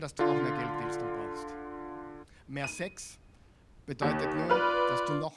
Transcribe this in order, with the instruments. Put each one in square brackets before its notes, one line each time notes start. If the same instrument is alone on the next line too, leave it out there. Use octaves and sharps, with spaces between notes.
[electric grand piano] D3 F4
[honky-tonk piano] D#7
D#2
[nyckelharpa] F4 D5 [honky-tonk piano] B4 F6